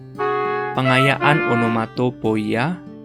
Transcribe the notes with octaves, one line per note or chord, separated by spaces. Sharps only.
F#4 G#4
E5
D4 F4